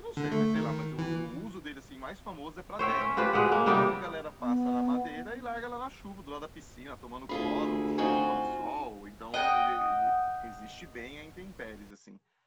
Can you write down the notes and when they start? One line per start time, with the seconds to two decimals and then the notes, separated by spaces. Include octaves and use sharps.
0.17 D3
0.32 A3
0.55 D#3
0.98 E3
2.79 C5 C#5 E5 G5
3.01 C#4
3.17 F4 G4 B4 C5
3.33 B2 G#3 F#5
3.52 A#3
3.66 C3 G3 D#4 G4
4.40 B3
7.29 D2 E4 F4 G#4 B5
7.98 C4 D#4 F4 F#4 G#5
9.34 D#5 F#5 G5